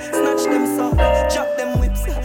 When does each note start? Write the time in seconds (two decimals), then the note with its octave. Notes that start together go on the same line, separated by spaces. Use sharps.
0.13 E4 G#4 C5
0.45 D4 G4
0.98 C5 D5 D#5 F5 A#5
1.41 D5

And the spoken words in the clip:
snatch them soul, drop them whips,